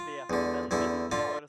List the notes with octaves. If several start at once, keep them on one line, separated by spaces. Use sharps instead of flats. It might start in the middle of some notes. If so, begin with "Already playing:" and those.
Already playing: F4
E2 D3
E2 D3 E4
D3 F4